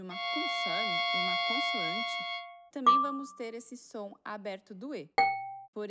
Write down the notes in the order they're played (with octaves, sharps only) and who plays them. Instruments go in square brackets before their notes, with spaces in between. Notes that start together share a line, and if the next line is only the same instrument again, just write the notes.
[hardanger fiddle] F5 C#6
[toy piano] D6
G5